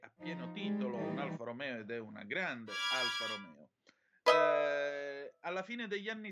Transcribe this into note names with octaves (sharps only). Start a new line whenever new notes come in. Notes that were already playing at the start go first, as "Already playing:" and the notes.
F3 D#4
G3 G#3
A2 D#3 E3 G3 D#4
B5 D6 F6 G#6
B4 D#5 E5